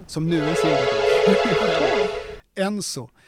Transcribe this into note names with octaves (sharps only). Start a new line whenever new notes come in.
G#4 A4 B4 C#5 E5 F5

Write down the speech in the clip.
som nu är silverrygg, Okej. Enzo,